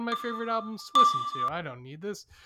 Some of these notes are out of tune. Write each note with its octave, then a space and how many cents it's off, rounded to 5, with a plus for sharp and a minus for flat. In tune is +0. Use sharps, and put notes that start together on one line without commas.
D6 +20
D6 +0